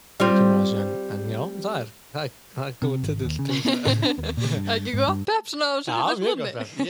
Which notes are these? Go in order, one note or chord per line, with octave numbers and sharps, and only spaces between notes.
G3 C4 F4
C3
G#1
D#2
C#3
B3
A2
D4
D#2
A#2
G2
G#2
G2